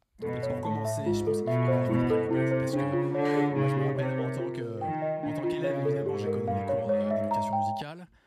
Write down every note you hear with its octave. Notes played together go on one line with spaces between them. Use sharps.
B2 A4
C#5
A2 A5
E5
G#2 F4
A4
B2 E5
C5
B2 E4
A4
C3 E4
C5
C#3 D4
F4
D3 C#5
G#4
C#3 D#4
G4
C3 C#5
A#4
F4
A#4
D#3 G5
D#5
D#3 D4
F4
C#3 C#5
A4
G#2 G4
A#4
G2 F5
C#5
G#2 C#5
E5
A#5
G5